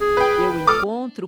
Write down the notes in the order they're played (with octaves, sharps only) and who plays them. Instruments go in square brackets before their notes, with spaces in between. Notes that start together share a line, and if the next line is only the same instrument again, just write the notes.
[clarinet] G#4
[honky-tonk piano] B4 G5
[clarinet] A4 [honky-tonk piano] D6 D#6 F6